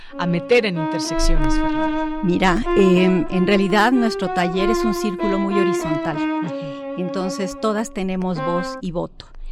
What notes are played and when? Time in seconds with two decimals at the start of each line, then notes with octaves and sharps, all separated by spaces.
0.12 C#4
0.75 D#4
1.07 E4
1.38 D#4
2.65 F4
2.97 E4
3.29 F4
3.93 G4
4.24 F#4
4.56 F4
5.20 E4
5.52 F4
5.82 E4
6.15 D#4
6.47 C#4
8.36 C4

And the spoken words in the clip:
a meter en intersecciones, Fernanda? Mira, eh, en realidad nuestro taller es un círculo muy horizontal. Uh -huh. Entonces, todas tenemos voz y voto.